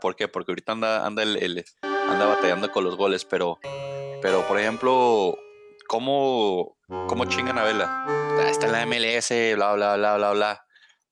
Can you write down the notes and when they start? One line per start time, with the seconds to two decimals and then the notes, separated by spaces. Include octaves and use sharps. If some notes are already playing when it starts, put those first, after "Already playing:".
1.83 D4 G4
3.64 C#3
4.27 D#4 G4 B4 D5
4.62 G#4
6.91 F#2
7.26 C4
8.06 D3
8.60 D3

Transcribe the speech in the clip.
¿Por qué? Porque ahorita anda, anda el, el- anda batallando con los goles, pero, pero por ejemplo, ¿cómo, cómo chingan a Vela? Ah, Está en la MLS, bla, bla, bla, bla, bla.